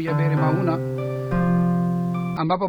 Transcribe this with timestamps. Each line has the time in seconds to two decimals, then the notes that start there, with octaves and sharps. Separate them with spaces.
0.07 D3
0.37 C3
0.98 D5
1.31 F3
2.14 D6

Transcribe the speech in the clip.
ya bere mauna ambapo